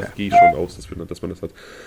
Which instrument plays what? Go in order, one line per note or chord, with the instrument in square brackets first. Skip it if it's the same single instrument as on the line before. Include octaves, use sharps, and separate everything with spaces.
[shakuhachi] F5